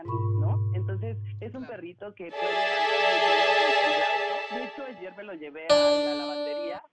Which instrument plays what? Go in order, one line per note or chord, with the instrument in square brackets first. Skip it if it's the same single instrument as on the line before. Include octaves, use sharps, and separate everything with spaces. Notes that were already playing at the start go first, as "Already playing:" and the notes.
[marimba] G#2 B2 F4 A#4 B5 C#6
[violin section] G#4 A4 D5 E5 A5
[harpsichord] D4